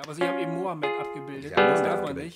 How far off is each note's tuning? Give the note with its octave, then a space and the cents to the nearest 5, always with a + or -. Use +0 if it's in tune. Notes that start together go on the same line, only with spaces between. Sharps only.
C#4 +10 F4 +20
F4 +0 G#4 +0
G3 +0 B3 +0 G#4 +15